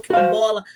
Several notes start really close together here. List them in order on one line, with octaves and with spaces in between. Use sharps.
F#4 F5 C5